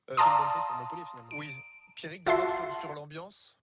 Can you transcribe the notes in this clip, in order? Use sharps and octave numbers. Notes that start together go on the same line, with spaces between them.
D5 F5 A5 A#5 C6 D#6
D7
F4 F#4 E5 A5 C6